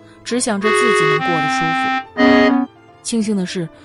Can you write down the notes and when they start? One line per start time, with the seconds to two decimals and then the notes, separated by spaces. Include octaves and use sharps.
0.63 F#4 G#4
1.19 C4
2.18 B3 C#4 G#4 D#5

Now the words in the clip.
只想着自己能过得舒服。庆幸的是，